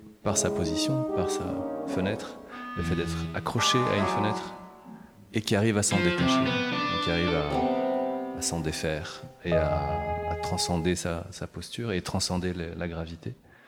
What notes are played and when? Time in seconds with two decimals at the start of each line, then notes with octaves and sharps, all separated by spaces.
0.25 A2 C#3 G#3
0.63 D#4
1.08 G#3 D4 D#4 F#4 G4
1.44 G2 D#3 A#3 C#4
1.86 F2 G#2 G3 A3 B3 C#4
2.51 B3
2.79 E2 E3
3.58 G#3 D4 G4
3.98 F#3 D4 E4
5.92 F3
6.19 C3
6.47 B3
6.72 D4
7.28 A4
7.50 C3 G3 B3
9.48 E2 G#4 D#5